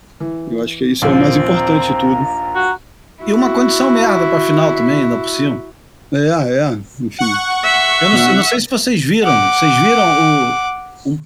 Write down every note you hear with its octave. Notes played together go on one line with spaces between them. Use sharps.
E3
A#1 D#2 F3 C4
A#5
F#4
E4 F#4
F#5 C#6
E5
F#5 D6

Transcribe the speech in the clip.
Eu acho que isso é o mais importante de tudo. E uma condição merda para final também, ainda por cima. É, é, enfim. Eu não, Não. sei, não sei se vocês viram. Vocês viram o, um,